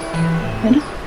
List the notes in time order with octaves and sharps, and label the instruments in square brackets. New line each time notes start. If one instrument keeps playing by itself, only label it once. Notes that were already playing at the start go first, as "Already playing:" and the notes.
Already playing: [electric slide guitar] E4
E3
A2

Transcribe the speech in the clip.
है ना?